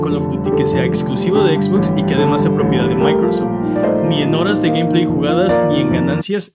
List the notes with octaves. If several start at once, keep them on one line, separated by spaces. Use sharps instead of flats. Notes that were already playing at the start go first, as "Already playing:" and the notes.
Already playing: F2 D3 A4
F1
G3
G4
D3 A4
F2
F1
G3
D3 G4
G2
A1
G3
D3 A4
G2
A1
G3
A3 G4 A#4
F3
A#2
D#4
D5
A3 C5 D#5
F3
A#2
D#4
A#3
D#3
F2
F4
A#3 A#4 D5
D#3
F2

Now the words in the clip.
Call of Duty que sea exclusivo de Xbox y que además sea propiedad de Microsoft, ni en horas de gameplay jugadas, ni en ganancias,